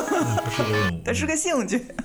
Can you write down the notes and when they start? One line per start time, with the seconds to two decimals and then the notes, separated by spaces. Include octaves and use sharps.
0.08 E4 G#4 G#5
0.54 A#2
0.73 D3 C#5 A6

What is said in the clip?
嗯不是个任务， 这是个兴趣，